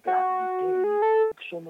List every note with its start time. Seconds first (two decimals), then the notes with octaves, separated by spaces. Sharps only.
0.07 F#4
0.84 G#4
1.02 A4